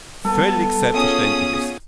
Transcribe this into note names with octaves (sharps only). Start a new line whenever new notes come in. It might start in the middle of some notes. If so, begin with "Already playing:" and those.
G3 B3 A4
B3 C#4 F4 G#4 C#5 F#5 D#6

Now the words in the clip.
völlig selbstverständlich ist.